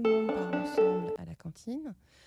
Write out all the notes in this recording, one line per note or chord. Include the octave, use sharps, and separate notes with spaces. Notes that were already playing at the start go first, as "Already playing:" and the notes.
A4
D4
D4
A4